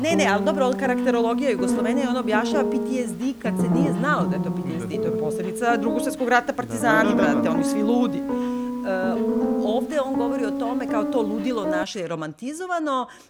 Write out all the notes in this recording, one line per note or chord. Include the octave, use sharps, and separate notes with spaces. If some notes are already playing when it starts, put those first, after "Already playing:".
G3
B3
B3
A#3
B3
A#3
G#3
F#3
F3
E3
F3
F#3
A3
C#4
D#4
D4
D#4
B3
A#3
D4
D4
C#4
B3
A#3
A3
B3
C4
C#4
D4
D#4